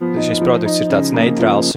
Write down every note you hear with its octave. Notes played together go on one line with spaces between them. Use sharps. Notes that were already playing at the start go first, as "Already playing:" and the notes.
Already playing: F3 B3
D#4
F3
D#4
C#3
A#3
F3